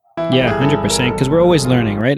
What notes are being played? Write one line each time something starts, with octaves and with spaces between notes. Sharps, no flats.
E3 E4
G4
G1
G#4
G2 A4
A4
G1
A#4
B1 A4
A#2
F3 G#4
F4
F3
G4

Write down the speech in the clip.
Yeah, hundred percent. Because we're always learning, right?